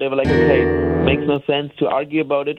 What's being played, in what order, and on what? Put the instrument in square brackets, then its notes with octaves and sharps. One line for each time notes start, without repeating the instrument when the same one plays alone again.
[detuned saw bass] E2 [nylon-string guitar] D3 F#4 A#4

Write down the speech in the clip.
They were like, okay, makes no sense to argue about it.